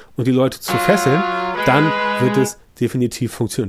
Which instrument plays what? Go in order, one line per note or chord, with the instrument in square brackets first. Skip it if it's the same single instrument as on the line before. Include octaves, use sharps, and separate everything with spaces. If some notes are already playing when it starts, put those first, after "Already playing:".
[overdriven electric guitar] F#3 [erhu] F4
[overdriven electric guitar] G#3 [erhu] B4